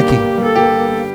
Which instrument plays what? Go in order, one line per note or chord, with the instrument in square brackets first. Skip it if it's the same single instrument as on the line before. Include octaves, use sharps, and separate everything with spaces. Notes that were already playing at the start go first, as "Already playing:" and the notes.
Already playing: [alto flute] A#3 [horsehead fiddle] G4
[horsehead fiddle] A4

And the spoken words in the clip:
aquí